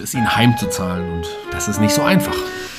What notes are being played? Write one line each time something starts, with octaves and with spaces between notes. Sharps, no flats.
G#5
B4
G#4
F4
D4
F#4